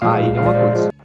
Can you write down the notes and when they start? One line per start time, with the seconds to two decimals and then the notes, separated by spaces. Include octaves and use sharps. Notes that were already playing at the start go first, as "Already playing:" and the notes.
0.02 A#2 F3 G#3 F5
0.37 F5
0.46 D5
0.55 C5
0.72 F3 G#3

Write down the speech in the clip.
Aí é uma coisa.